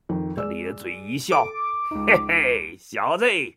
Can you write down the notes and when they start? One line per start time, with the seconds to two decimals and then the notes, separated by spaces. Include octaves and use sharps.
0.09 F2 D#3
0.37 G#3 D5 E6
1.32 A4 D6
1.91 C#2 D#4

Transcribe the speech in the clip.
他咧嘴一笑：“嘿嘿，小子，